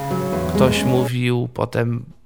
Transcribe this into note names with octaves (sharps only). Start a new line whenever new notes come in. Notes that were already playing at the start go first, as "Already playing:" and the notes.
Already playing: C#3
F#3
E2
G#3
C#4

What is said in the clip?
ktoś mówił, potem